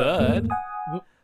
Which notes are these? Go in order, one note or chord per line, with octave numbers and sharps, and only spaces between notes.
E2 G#2 A3 A#3
F#5 G#5 D#6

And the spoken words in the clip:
good.